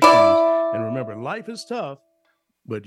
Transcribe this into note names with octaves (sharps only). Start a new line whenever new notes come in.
E4 D5